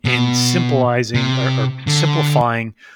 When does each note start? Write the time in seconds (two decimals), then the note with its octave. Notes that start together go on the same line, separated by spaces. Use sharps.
0.05 B2
1.15 C3
1.87 D3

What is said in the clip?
and simplifying or, or simplifying